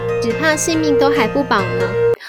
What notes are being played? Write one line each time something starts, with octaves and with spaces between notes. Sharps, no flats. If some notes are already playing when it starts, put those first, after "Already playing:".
Already playing: A#2 F3 F4 G4
D#5
F3 C5
C5
A#2 A#4
F3 D#5
A#2 C5
A#4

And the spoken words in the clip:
只怕性命都还不保呢。